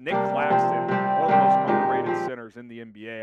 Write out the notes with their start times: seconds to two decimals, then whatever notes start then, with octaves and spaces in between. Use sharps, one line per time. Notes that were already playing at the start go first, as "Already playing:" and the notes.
0.11 C3 G3 A#3 D4
0.50 C3 F3 C4
0.88 C3 G3 C4 G4
1.28 C3 D#3 G3 C4
1.67 A#2 G#3 D#4 G4
2.06 F3 C4 G4